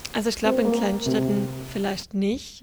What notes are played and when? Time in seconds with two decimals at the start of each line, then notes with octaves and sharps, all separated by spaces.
0.44 C4
0.65 A#3
1.06 C3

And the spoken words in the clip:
Also ich glaube in Kleinstädten vielleicht nicht.